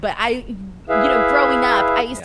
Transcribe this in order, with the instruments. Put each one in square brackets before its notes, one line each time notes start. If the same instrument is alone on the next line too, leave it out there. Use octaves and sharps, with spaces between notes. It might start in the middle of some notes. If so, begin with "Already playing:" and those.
[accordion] E4 G#4 B4 E5 F5